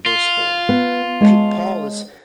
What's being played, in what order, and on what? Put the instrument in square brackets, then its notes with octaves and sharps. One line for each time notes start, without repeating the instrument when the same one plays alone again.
[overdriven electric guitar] F4
[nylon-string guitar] B3
G#3 C#5 A5